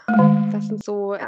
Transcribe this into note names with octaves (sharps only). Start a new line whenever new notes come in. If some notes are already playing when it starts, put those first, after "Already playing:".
A3
G#3
D#3